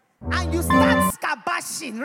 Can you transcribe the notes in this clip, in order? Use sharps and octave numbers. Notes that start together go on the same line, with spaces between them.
E2
F#2 C4 D5 C6 A6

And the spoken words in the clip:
and you start scabashing.